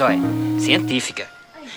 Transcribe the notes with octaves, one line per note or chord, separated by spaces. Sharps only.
F3 C#4
A#2 D#4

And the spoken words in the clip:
olha, científica.